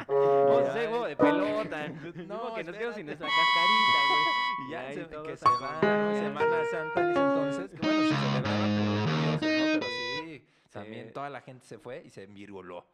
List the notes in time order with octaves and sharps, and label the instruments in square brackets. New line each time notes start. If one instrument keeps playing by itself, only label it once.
[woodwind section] C#3
[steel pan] D4 B4 D#5
[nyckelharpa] B5 C#6
[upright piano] C#6
G#3
A#4
F4
C#4
[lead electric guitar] D#4
C#2
G#2
D#2
D#4
B4